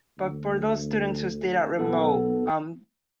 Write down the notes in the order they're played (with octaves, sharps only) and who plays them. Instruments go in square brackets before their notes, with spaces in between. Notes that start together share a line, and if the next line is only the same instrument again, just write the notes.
[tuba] D2
[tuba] B1 [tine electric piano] B3 A4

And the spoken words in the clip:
but for those students who stayed at remote, um,